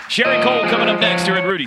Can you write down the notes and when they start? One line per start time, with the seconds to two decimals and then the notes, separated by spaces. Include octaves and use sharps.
0.25 A#2 D#5
0.63 F3 G#3
1.01 F3 C#5